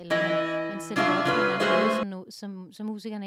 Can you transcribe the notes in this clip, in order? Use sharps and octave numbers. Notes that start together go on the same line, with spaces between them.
E3 E4 D#5
F#3 D4 F4 B4 E5 F5
F#3 F4 B4
G#3 A3 F#4 G#4 C5 E5